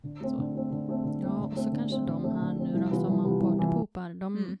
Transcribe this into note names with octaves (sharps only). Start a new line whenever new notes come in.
D3
A3 C4
D3
A3 C4
D3
A3 C4
D3
A3 C4
D3
A3 C4
D3
A3 C4
D3
A3 C4
D3
A3 C4
C2
C3 E3 B3 F4
C2
C3 E3 B3 F4
C2
C3 E3 B3 F4